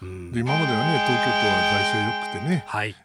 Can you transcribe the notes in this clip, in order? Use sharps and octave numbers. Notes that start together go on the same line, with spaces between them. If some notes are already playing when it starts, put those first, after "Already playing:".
G#3 G5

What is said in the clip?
で今まではね東京都は財政よくてね、はい。